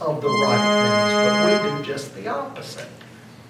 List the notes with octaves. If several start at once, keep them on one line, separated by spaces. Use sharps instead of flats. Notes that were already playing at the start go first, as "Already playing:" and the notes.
G#3 C6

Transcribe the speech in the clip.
of the right things, but we do just the opposite.